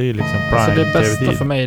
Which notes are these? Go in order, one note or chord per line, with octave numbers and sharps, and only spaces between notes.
F#2 C#3 E3 A3 D#5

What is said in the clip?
är ju liksom prime Alltså det bästa tv-tid. för mig